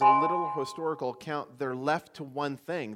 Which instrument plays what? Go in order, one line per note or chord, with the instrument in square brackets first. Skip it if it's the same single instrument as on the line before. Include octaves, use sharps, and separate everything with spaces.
[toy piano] C5 D#5 E5 G#5 B5 C6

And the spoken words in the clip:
a literal historical account, they're left to one thing.